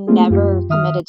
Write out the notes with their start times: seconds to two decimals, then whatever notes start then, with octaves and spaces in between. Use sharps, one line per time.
0.07 A3 A#3 C4 F4 G#4
0.30 F#2 F4 G4
0.69 D#3 E5 D#6 F6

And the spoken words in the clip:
never committed